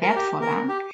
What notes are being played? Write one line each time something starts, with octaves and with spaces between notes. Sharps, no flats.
A#4
G4
A#4
G4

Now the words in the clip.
wertvoller,